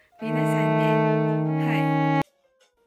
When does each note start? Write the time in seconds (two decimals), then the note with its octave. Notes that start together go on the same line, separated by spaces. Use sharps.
0.24 D#3 A3
1.50 C#4